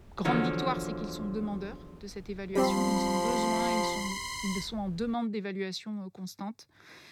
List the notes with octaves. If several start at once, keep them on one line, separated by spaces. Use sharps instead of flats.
E2 D3 F3 F#3
F3 G3 C4 B5 C6 C7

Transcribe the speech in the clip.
grande victoire, c'est qu'ils sont demandeurs de cette évaluation. Ils ont besoin, ils sont en demande d'évaluation euh, constante.